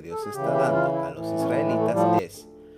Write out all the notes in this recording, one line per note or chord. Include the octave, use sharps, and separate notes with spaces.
A4
G#4
C#3 E3 G4
G4
F4
E4
A2 E3
C#4
G#3
A3
A2 F3 G3